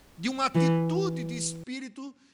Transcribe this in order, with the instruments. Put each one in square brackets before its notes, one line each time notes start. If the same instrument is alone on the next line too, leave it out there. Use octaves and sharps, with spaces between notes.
[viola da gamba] E3